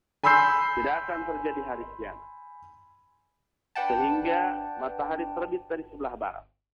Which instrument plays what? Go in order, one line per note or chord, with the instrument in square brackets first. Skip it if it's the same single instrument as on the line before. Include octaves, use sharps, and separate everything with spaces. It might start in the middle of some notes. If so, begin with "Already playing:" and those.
[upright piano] G#5 B5 C6 E6 G6 C7
[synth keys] D4 B4 D5 F#5 G5 A5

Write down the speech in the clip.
Tidak akan terjadi hari kiamat. Sehingga matahari terbit dari sebelah barat.